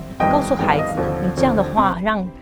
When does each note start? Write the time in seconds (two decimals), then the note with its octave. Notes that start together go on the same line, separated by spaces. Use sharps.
0.20 G1 F2 D#3 G3 B3 D#5 G5
0.59 G1 F2 D#3 G3 B3 G5
0.69 F5
0.79 D#5
0.88 F5
0.97 D#2 D3 F3 C4
1.37 D#2 D3 F3 C4
1.77 C3